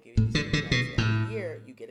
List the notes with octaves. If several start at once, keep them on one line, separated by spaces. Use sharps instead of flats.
A2
D3
D3
B2
A2